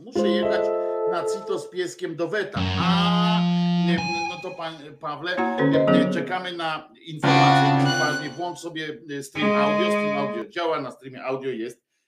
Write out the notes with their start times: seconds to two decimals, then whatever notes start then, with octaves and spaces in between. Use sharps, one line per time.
0.16 G#3 F4 C5
0.43 A4 D#5 E5
2.57 F#2
2.80 F3
3.98 G#5
5.37 A#3 E4 F#4 C#5 F#5 A#5
5.58 D3 C#4 F#4 A4 B4 C5
5.74 C5 D#5
5.87 E3 F#3 B3 C#4 G#4 C#5
7.24 C#3 C4 D4 F4 F#4
7.86 F#6
9.36 G#3 G#4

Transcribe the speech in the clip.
Muszę jechać na CITO z pieskiem do Weta. A no to pan Pawle, czekamy na informację. Mówię poważnie, włącz sobie stream audio. Stream audio działa, na streamie audio jest